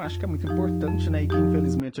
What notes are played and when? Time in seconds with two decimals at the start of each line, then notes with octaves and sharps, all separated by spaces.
0.05 F2
0.47 F3 D#4 G4
0.88 F2
1.30 F3 D#4 G4